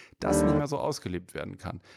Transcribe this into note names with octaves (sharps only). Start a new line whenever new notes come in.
D#2 D3 G3